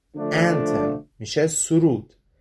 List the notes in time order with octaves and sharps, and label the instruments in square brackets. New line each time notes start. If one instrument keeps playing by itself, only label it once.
[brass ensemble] D3 F3 A3 D4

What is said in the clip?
Anthem میشه سرود.